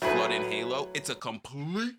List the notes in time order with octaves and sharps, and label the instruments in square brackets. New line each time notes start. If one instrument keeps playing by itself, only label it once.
[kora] F#3 [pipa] A3 E4 G#4 B4